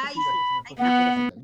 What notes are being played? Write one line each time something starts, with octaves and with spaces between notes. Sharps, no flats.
B5
B3 F#5